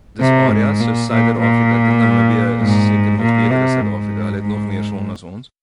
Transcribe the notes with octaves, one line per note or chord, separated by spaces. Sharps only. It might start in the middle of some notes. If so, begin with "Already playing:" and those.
C3
G#2
A#2
A#2
A#2
G#2
A#2
C3
G#2
G#2